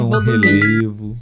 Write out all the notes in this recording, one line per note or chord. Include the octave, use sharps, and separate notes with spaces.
D#6 F#6
G#3 D4 B6
F6 G#6 B6